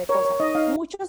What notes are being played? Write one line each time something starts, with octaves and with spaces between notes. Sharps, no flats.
A#4 C#5
C#5
D#4 D#5
D#4 F5